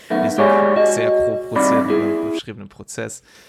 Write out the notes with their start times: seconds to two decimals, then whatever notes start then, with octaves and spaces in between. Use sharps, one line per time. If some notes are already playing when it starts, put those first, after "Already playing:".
0.10 F#2 D#3 A3 B3
0.38 G#3 G4 G#4 C#5 D5 G#5
0.76 F#4 D#5
1.56 G2 C3 D#3 D5 B5
1.90 E4 G#4